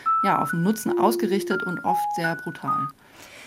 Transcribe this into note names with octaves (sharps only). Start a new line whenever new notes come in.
E6
F#6
F4
F6
G#5
F#6
D#6